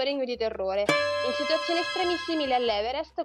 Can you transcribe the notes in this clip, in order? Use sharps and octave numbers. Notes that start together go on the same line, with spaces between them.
D5 C6 E6 G#6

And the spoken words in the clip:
regno di terrore. In situazioni estremi simili all'Everest,